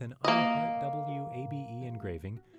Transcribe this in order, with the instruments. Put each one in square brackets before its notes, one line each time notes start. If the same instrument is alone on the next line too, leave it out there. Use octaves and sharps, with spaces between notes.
[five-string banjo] A#3 D#5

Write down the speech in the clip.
an I Heart WABE engraving